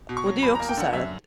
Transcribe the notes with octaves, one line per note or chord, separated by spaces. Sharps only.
B2
C#6
F#3
E2 B5
A#3 A#5
G5
D3 F#5
F#2 E5